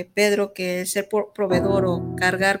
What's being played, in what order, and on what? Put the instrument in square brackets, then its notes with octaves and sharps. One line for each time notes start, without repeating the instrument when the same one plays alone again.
[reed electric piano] F2 B2 E4 F#4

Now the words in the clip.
eh, Pedro, que ser proveedor o cargar